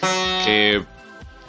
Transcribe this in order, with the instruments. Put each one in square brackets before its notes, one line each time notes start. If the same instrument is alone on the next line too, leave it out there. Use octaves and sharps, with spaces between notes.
[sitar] F#3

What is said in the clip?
que